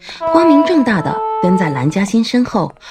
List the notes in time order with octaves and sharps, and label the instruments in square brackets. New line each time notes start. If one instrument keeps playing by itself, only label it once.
[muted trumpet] E4
A4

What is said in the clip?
光明正大的跟在蓝嘉欣身后，